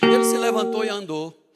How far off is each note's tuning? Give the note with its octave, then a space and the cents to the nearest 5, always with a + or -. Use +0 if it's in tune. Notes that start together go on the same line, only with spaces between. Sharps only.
A#3 -15 G4 -40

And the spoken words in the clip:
Ele se levantou e andou.